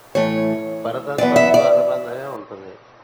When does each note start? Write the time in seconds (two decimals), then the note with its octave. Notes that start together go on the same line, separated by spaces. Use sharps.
0.15 A2 E3 A3 C#5
1.18 F#2 E3 B3 D5
1.36 E5
1.54 D5